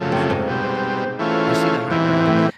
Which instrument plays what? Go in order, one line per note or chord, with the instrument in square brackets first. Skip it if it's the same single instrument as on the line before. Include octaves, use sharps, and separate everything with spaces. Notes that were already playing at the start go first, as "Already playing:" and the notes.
Already playing: [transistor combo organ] F#2 C#3 F3 A3
[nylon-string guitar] C3
G#2
[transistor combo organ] B2 G3 C4
E3 A3 C#4 F4
[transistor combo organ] E2 C3 E3 [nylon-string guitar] G#2
[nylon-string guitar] G#2
A2